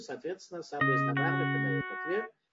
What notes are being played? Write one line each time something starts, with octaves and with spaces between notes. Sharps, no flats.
C#3 D#5
F#4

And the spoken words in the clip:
соответственно, Саба из Навардака дает ответ,